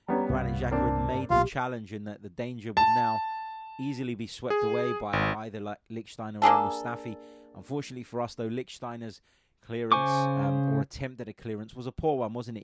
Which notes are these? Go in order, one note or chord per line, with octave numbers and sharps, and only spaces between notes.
G3 B3 C#4 A#5
C2 G2 C3 F5
A#3 C4 D4 A5
G2
B1 A#2 C#3 F4 G4 F5
A5
G#4
G#1
A#3 D4 G#4 A4
C#3 C5 G#5 C#6 D6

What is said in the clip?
Granit Xhaka had made the challenge and that the danger would now easily be swept away by either Lichtsteiner or Mustafi. Unfortunately for us, though, Lichtsteiner's clearance um, or attempt at a clearance was a poor one, wasn't it?